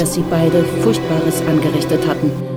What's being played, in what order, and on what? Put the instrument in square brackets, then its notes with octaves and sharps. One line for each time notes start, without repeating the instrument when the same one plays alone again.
[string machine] E4 F#4 B4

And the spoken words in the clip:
Dass sie beide Furchtbares angerichtet hatten,